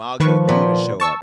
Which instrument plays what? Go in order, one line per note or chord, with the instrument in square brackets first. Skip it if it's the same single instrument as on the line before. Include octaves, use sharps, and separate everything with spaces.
[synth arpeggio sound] D#3 B4 C#6 [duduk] F3
[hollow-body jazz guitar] A#2 B3
[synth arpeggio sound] A5 C#6 E6